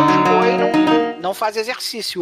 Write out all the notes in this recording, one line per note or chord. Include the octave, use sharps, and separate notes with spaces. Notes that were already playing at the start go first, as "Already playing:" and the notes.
Already playing: D3 D#4
F#3
F#3
A#3
A#3
F#3 D#4
D#4
A#3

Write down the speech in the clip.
os boi não, não fazem exercício.